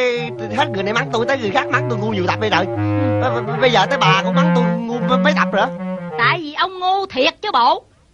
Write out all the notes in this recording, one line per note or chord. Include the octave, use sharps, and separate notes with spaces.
D#3
B2
A#2
G#2
A#2
B2
D#3
C#3
B2
A#2
G#2
B2
A#2
B2
G#2
G#2
A#2
G#2
A#2
B2
C#3
D#3
C#3
D#3
F3
D#3
F3
F#3
F3
D#3
F3
F#3
F#3
F3
F#3
F3
D#3
C#3